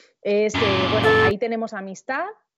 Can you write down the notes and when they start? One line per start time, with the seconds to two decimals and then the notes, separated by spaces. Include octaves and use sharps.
0.54 F#2 A#2
1.04 A4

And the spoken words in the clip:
Es, eh, bueno, ahí tenemos amistad